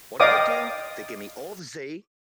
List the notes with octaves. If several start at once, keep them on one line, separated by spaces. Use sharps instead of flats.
D5 D#5 F5 G5 D6 D#6